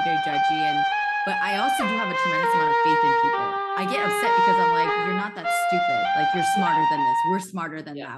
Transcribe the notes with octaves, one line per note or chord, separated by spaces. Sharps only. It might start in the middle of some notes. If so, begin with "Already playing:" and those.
Already playing: G5
G5
G#5
G5
C5
C5
A#4
G4
G#4
A#4
G#4
F5
G5
G5
A#5
A#5